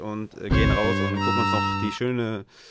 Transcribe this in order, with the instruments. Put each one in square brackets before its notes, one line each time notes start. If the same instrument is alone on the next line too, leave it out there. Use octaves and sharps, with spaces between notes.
[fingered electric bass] G#1 C#2 C4 [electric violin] C5 C#5
[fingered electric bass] G2
[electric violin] A#5 E6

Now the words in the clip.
und äh, gehen raus und gucken uns noch die schöne,